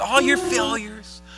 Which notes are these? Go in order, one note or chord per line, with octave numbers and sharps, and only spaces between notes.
F4
F#4
F4
C#4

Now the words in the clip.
all your failures,